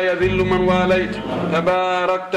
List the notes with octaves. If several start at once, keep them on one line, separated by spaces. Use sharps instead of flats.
G#1
F#3
A3
F3